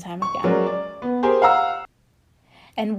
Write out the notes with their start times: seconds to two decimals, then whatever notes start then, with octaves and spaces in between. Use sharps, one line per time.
0.22 C#6
0.44 F#3 G#3 C#4 A#4 D5
0.67 D5
1.02 B3
1.23 G4 G#4 A#4 C5 G#5
1.42 F5 F#5 A#5 E6